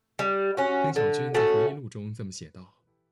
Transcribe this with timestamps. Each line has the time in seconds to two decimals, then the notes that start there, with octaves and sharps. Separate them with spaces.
0.19 G3
0.57 C#4 F#4
0.96 D3
1.34 A3 C#4 F#4